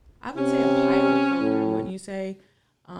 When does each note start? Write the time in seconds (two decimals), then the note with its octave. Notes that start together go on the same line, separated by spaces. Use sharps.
0.37 C3 C#4
1.41 A2